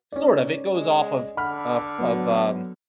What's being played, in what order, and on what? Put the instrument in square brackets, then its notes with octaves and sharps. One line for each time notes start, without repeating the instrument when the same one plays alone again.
[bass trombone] G#2 [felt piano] C#4 D5
[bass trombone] G#3
[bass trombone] D3 [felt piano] F#5 B5 F6
[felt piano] F#3 B3